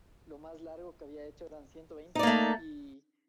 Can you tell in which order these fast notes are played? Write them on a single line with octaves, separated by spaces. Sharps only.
D#4 D5 A#3 A3